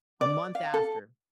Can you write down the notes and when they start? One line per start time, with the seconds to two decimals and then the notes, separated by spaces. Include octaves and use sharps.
0.21 D5
0.55 F5
0.74 A4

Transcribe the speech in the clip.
a month after,